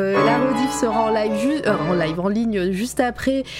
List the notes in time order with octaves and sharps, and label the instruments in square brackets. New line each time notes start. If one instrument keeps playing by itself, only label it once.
[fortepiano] D3 G#3 C#4 G#4 B4 [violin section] A5 C#6
[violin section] G#5 B5
F#5 A5
C#5
[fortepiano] D3 G#3 D4 G#4 [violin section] B4 D5